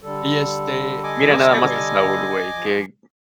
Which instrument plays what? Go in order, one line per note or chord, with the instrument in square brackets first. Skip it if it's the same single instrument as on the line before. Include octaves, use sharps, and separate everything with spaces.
[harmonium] D3 G3 A4
[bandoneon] D#5 G#5 D6
[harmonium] F3